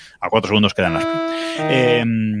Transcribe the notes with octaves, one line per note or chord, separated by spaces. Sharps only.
E4
D#3